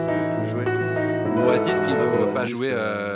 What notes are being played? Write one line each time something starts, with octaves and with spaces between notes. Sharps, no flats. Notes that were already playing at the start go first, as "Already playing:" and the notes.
Already playing: A2 E3 E4 F#4
D#4
A2
F#4
E3
D#4
G#2 E4
B4
A4
E3 F#4
A4
G#2 B4